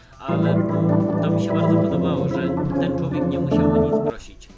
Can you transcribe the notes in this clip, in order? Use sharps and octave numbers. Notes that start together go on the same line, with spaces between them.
A2 E3 G3 F4
E4
F4
A2 E3 G3 E4
D4
A2 E3 G3 D4
A2 E3 G3 E4
F2 C#3 F3
F2 C#3 F3 E4
E4
D4
F2 C#3 F3 C#4
F2 C#3 F3 D4
E2 D3 A3 D4
D3 A3